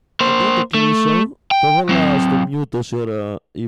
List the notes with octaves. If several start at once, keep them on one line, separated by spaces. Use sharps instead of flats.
A#3 C5
A3
G5
F#3 C4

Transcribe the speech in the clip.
αντί να το κλείσω το έβαλα στο mute τόση ώρα